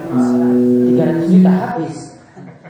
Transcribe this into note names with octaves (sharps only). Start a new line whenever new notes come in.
B2
E3
F#3